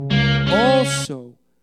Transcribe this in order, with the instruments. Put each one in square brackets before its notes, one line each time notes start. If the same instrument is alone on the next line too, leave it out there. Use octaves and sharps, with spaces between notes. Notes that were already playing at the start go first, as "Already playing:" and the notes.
Already playing: [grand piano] C#3
[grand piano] C#2 [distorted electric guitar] A#3
[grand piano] C#3 [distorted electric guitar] C#4